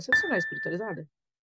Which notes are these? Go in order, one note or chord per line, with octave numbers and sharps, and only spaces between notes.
A6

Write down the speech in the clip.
você, você não é espiritualizada?